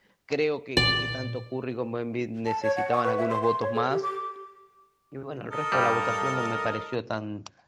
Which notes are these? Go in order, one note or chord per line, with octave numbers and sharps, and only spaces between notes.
A#2 D5
A5
C#5
F#5
C#6
B4
E5
C6
C6
C#5
A4
G4
D6
A4 A#4 D#5
G2 G3